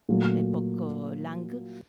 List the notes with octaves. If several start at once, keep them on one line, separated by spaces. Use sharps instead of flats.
A#2 F#3 A3